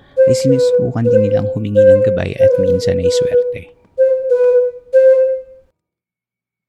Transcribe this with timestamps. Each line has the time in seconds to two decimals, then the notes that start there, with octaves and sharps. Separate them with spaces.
0.17 C5
0.48 B4
1.05 B4
1.12 C5
1.75 C5
2.39 C5
2.50 B4
2.72 B4
3.03 B4
3.98 C5
4.30 B4
4.93 C5